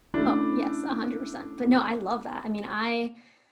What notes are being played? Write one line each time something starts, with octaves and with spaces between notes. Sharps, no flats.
A3 C#4 D4 E4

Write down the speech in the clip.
oh, yes, a hundred percent. But no, I love that. I mean, I,